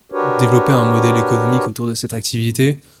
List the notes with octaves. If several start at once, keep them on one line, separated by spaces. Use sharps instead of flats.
D4 F#4 G4 A#4 B4 C#5